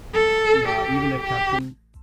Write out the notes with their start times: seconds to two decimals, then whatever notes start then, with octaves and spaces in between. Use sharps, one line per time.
0.15 A4
0.69 G4
1.24 G4